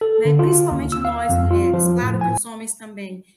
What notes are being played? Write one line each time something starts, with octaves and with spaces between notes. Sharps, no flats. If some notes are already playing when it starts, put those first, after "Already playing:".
A4
D3
F4
D#2
E6
F5
F2
F4
F3
A2
G#5